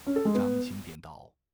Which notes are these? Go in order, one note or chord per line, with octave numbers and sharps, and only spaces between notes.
C#4
A4
G#3
B3